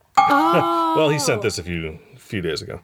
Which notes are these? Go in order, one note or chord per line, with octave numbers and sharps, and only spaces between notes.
G5 G#5 D6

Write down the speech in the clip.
Oh. Well, he sent this a few few days ago.